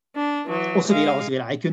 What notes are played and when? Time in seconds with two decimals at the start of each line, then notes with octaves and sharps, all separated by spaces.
0.16 D4
0.46 E3 F#3
0.87 G#3 F5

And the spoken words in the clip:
osv. osv.